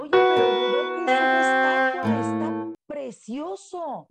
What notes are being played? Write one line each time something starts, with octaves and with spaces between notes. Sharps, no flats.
F#4 B4
B3 E4 A#4
C4
A2 A3 A#3